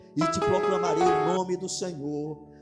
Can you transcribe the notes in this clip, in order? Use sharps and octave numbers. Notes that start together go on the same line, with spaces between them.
E4
G#4
G#4
A4
F#4
G#4